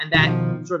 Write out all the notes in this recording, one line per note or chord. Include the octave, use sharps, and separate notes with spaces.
B2 D#3 F3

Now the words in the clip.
and that sort